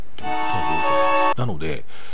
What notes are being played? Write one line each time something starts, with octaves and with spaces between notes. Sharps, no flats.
D#4 F#4 A4 F#5
C#5